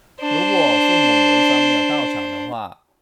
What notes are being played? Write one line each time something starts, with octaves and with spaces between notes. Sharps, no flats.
D4 C5